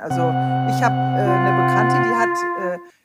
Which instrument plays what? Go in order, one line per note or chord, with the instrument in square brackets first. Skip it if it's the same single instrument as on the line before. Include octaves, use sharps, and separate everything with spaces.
[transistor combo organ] C3 F#5
[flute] F4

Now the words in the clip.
Also ich habe äh, eine Bekannte, die hat äh,